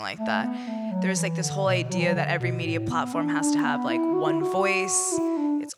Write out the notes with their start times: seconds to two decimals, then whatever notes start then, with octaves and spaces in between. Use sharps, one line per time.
0.18 A3
0.42 B3
0.67 A3
0.91 F#3
1.16 E3
1.42 D3
1.66 B2
1.90 F#3
1.99 E3
2.06 F#3
2.15 D3
2.40 B2
2.65 A2
2.90 B3
3.14 D4
3.39 D4
3.64 B3
3.89 E4
4.13 F#4
4.27 E4
4.41 F#4
5.12 E4
5.37 D4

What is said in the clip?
like that, there's like this whole idea that every media platform has to have like one voice. It's